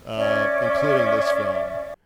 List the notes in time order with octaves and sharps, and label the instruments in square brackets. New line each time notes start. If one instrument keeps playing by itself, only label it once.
[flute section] C#4 D5 E5